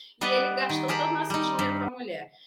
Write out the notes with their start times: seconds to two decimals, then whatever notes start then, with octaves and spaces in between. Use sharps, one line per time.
0.21 G3 B3 B4 D5 D#5 F#5
0.69 D#3
0.88 G4 G#4 A#4 A5 B5
1.30 G3 D#4
1.59 G2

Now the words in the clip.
e ele gastou todo o nosso dinheiro com a mulher.